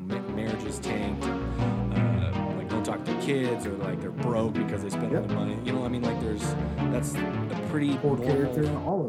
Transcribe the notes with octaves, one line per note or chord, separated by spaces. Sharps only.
B2 G3
C#2
B2 G3
C#2
C#3 F#3 A#3
C#2
C#3 F#3 A#3
A#1
A#2 G3 B3
A#1
A#2 G3 B3
F#2
D#3 G3 A#3 D#4
F#2
D#3 G3 A#3 D#4
C3
F3 A#3 D#4 F#4
C3
F3 A#3 D#4 F#4
F2
C#3 E3 A3
F2
C#3 E3 A3
G2
E3 G#3 B3 E4
G2
E3 G#3 B3 E4
A#1
A2 E3 G#3 C4
A#1
A2 E3 G#3 C4
D#2
D3 F3 A#3
D#2
D3 F3 A#3
D2
C#3 F#3 A3 D4
D2
C#3 F#3 A3 D4
A2
F3 G#3
A2
F3 G#3
G1
F2 D3
G1
F2 D3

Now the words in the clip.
ma- marriages tanked and uh, like don't talk to their kids or like they're broke because they spend all their money. You know, I mean, like there's that's a pretty Poor normal, character, all